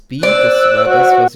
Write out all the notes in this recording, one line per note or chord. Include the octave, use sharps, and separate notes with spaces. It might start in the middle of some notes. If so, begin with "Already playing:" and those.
C5 D5 E6 F#6
F#4